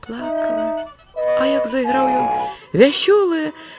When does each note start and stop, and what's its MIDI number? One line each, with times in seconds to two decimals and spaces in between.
0.21 0.83 63
0.21 0.83 76
1.17 1.64 71
1.17 1.64 75
1.86 2.45 35
1.86 2.45 45
1.86 2.45 77
1.86 2.45 80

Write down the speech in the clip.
плакала. А як зайграў ён вясёлая,